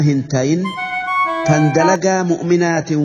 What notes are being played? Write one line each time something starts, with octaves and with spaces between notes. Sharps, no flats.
C6
F#5
F#5
C#6
E4
G5
D#4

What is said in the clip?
هنتين. mu'minaatin